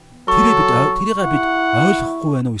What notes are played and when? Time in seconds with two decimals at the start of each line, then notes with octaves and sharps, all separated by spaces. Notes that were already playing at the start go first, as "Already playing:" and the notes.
0.28 F#3 A4 C#6
1.24 E4 F#5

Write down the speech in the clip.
Тэрээ бид тэрийг бид ойлгохгүй байна уу?